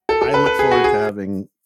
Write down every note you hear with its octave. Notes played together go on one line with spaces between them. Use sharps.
A4
A4
B4
B4
G#4
F#4
G#4